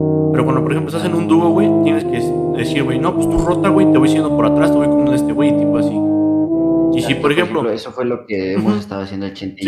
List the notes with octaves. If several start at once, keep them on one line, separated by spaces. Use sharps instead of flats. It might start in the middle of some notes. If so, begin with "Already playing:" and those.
Already playing: F#2 D#3
G#2 D#3
E4
E2 C3 D#3 F4
E4
G#2 D#3 E4
D#4
D2 D3 D4
G#2 D#3 D4
D#4
D2 C3 E3 E4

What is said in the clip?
Pero cuando, por ejemplo, estás en un dúo, güey, tienes que decir, güey, no, pues tú rota, güey, te voy siguiendo por atrás, te voy con este güey, tipo así. Y si, Exacto, por ejemplo, eso fue lo que hemos estado haciendo el Chente y